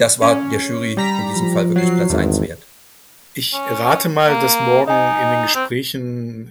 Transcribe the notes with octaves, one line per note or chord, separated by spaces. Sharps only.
C#4
G3 A#5 B6
F3
F#3 C7
G#1 E2
C#4
A#3
D#4 D#5 G#5
C4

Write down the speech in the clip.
das war der Jury in diesem Fall wirklich Platz eins wert. Ich rate mal, dass morgen in den Gesprächen,